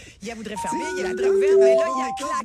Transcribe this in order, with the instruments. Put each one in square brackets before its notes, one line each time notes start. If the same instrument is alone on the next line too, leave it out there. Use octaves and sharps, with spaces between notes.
[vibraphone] A#5
F#4
G4
G4
E5
C6
G5
C6